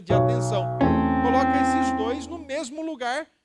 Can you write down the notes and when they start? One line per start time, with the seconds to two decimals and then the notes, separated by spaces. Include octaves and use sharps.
0.10 B1 C#5
0.81 E2 A3 C4 C#4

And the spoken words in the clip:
de atenção. Coloca esses dois no mesmo lugar